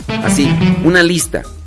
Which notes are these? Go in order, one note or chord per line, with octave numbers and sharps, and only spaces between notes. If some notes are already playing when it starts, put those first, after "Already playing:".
A3
G3
E3
F#3